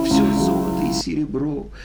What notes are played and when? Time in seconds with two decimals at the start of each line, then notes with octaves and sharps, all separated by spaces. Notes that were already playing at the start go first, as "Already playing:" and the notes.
Already playing: C#4 E4
0.11 C#2
0.37 C#3 F#3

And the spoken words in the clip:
все золото и серебро,